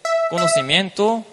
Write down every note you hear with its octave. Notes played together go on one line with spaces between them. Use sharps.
E5
E5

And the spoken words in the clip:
conocimiento